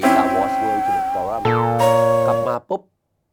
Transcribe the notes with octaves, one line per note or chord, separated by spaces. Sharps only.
C4 C#4 E4 G5
A#2 A4
C#5 A#5